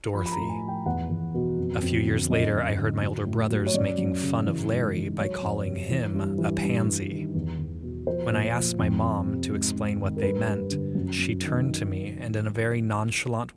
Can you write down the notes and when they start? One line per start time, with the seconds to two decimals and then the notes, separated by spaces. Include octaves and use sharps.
0.14 F3 B5
0.26 B5
0.32 A#5
0.38 A2
0.49 G#5
0.62 F3
0.68 G5
0.86 E2 F#5
1.09 E2
1.34 B2
1.58 F2
1.82 F2
2.06 D3
2.30 F#2 D#5
2.54 F#2
2.78 D3
3.02 F#3
3.26 A2
3.50 F#3
3.67 C#5
3.74 F#2 D5
3.98 F#2
4.23 C#3
4.47 E3
4.70 G#2
4.94 E3
5.18 F#3 C#5
5.42 F2
5.66 C3
5.90 E3
6.15 G2
6.38 E3
6.63 G2
6.87 G2
7.11 D#3
7.35 E2
7.59 E2
7.83 B2
8.07 F3 C5
8.31 A#2
8.54 F3
8.79 F2
9.03 F2
9.27 C3
9.51 G#2
9.75 G#2
9.99 D#3
10.17 A#4
10.23 G2 B4
10.47 G2
10.71 D3
10.95 F#2
11.19 F#2
11.43 D#3